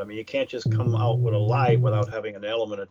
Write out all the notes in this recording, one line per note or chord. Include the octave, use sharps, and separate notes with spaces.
A2
A2
B2
A2
B2
B2
A2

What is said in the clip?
I mean, you can't just come out with a lie without having an element of